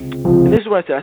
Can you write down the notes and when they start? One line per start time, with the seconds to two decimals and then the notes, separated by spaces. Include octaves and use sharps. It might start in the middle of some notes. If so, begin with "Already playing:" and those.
Already playing: C#2 C3 C4
0.25 C#2 C3 F3 C4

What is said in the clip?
And this is what I said.